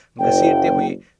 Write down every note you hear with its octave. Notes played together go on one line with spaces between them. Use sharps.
F#1 G5